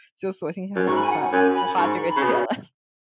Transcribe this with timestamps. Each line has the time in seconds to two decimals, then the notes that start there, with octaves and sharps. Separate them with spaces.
0.76 F#2
0.86 G#2 C#6
0.94 B5
1.02 G#5
1.09 F#5
1.32 F#2 G#5
1.55 B5
1.77 G#2 C#6
2.07 B5
2.16 C#3
2.22 B2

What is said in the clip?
就索性想想算了，不花这个钱了。